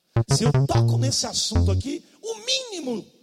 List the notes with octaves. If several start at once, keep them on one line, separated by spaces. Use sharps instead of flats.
A#2
C#3
D3
C3
C#3
A#2
F2
F#2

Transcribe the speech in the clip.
Se eu toco nesse assunto aqui, o mínimo